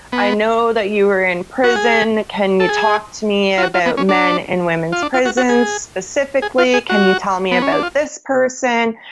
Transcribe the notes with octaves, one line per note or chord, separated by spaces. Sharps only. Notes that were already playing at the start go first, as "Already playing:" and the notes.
B3
F#4
G#4
A4
G#4
F4
F#4
F4
B3
C#4
D4
F4
D4
F4
F#4
F#4
G#4
G#4
F4
G#4
F#4
B3
C#4
D4
F4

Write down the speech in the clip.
I know that you were in prison. Can you talk to me about men in women's prisons specifically? Can you tell me about this person?